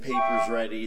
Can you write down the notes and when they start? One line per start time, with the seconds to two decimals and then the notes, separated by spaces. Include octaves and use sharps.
0.10 C#6
0.15 G5
0.20 E5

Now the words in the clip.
papers ready,